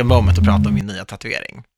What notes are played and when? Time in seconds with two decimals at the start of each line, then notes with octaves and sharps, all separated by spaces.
0.09 F2
0.25 F2
0.41 G#3
0.57 C#3